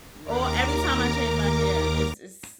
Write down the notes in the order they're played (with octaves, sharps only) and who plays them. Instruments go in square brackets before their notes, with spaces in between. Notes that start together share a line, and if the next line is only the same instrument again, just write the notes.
[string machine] D#2 A#4 A#5 D6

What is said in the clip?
or every time I change my hair and it's it's